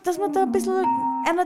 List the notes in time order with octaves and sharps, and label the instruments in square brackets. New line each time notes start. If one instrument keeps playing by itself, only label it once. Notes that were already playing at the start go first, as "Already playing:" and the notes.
[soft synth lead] D#4
D4
C4
A#3
C4
[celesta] A#5
[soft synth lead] C4